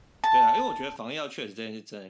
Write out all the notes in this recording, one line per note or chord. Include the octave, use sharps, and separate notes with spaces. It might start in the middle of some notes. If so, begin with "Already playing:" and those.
A5